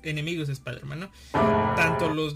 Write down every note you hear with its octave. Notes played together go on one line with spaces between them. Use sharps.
F1 D#2 G#2 A3 D6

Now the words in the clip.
enemigos de Spider-Man, ¿no? Tanto los